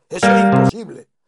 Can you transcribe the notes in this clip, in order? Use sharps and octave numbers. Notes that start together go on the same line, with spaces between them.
G3 A#3
C3